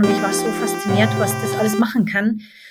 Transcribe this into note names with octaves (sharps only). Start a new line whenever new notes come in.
F3 A#3 D#4 G4
A2 C3 F#5